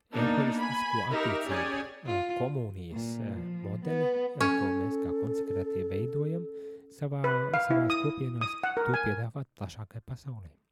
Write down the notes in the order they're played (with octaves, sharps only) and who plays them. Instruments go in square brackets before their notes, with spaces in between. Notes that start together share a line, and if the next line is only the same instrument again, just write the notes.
[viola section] A#3 B3 D4 D#4
G#5 B5
D#4 G4 A#4 E5
C#4 G4 G#4 C#5 D5 G#5
[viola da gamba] F4
[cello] A#2
F3
B3
[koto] C#4 [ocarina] A4
[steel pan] B4
F5
E4
D#6
D#6
F#5
A#4
G#5